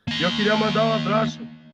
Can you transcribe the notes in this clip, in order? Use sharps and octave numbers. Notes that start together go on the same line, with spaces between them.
A#3 D#5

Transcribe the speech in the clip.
e eu queria mandar um abraço